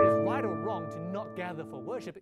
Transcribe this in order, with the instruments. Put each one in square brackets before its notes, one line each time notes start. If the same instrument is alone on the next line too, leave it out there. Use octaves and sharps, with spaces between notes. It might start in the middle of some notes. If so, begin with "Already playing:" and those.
Already playing: [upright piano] A2 A3 D5 D6